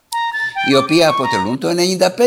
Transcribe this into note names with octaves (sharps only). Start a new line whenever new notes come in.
A#5
A6
G5
D6
D#7
C#6
A#5